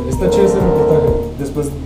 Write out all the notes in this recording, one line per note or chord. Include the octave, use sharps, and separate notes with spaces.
D3 A3 C4 A#4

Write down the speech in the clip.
Está chido ese reportaje. Después,